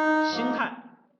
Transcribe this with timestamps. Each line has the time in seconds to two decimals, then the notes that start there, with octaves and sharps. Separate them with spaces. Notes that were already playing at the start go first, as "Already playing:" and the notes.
Already playing: D#4
0.29 G#2 F3 A#3